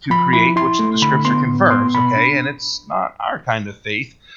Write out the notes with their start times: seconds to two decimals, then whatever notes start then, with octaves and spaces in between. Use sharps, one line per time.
0.10 F3 B5
0.33 E4 B5
0.56 E4 C6
0.79 A3
1.02 D3 B5
1.25 B3 C6
1.48 A2
1.70 B3 C6
1.95 B2 B5
2.16 D4